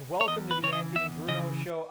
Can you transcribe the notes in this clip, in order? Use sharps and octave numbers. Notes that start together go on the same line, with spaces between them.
C#5
E2 D#5
B4
C#3 E3 C#5
D#5
E2 E5
C#3 E3 D#5